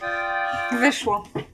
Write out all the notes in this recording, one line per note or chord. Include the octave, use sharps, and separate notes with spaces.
F4 D5 G5 D#6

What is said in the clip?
Wyszło.